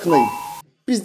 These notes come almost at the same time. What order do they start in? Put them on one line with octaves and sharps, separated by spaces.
B5 G#5 A#5